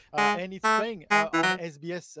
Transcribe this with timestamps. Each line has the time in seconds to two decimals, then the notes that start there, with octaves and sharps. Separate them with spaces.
0.18 G#3
0.64 A3
1.11 G#3
1.33 E3
1.43 F#3